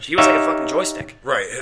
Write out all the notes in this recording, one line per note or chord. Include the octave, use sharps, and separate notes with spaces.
D#4 G4 C#5 E5 F5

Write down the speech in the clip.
He was like a fucking joystick. Right.